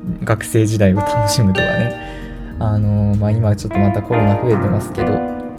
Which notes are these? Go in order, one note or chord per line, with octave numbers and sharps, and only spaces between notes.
D4
G4 D5 G5
F#1
F#1
E2
F#1
C2
G2
E4 F4
D4 D#4 F4 G#4 A#4
G2 C3 F3
B3 F4 D5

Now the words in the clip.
学生時代を楽しむとかね、あのまあ今ちょっとまたコロナ増えてますけど、